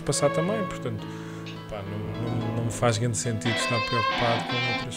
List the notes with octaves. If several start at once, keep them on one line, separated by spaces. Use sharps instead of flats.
C#5
G#1
F#2 E5
C5
F2 B2
C4